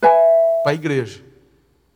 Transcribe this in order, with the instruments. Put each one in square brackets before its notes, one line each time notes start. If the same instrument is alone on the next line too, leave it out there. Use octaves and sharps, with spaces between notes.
[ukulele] B4 E5 G#5